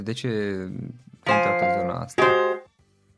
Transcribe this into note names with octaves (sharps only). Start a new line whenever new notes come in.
F3 C5 G#5
F5
G#3 F#4 G4 C5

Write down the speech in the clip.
De ce ai intrat în zona asta?